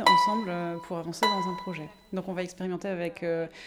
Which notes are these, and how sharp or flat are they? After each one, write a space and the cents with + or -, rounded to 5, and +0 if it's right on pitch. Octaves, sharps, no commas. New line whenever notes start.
B5 +0
B5 +5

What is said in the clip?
ensemble euh, pour avancer dans un projet. Donc on va expérimenter avec euh,